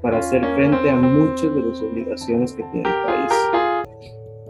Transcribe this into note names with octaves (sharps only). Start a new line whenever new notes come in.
C#4 F4
A#3 C#4
A#3
C4
C4
G4 A#4
F4 G#4
G4 A#4
F4 G#4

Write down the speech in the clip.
para hacer frente a muchas de las obligaciones que tiene el país.